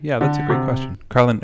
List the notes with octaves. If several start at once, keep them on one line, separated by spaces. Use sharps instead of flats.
D3
C3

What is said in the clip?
Yeah, that's a great question, Carlyn.